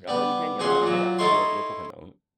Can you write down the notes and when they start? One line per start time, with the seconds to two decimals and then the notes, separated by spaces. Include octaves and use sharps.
0.08 G3 B3
0.59 A#1 C#4 G#4 F#5 C6
0.82 A#2 F#3
1.19 D#4 E4 A4 C#5 C6